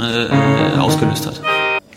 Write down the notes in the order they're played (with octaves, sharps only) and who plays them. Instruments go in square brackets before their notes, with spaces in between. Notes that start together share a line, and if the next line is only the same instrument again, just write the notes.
[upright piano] C#3 [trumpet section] D#4 G#4 C#5 F5
[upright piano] C#3
D#3
C#3
D#3
D#3
[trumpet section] C4 G4 A#4 D#5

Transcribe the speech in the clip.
äh, äh, ausgelöst hat.